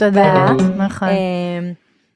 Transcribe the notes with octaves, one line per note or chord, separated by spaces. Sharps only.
D#3
C#3
C3
F#3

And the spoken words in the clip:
משתדלת, נכון. אמ,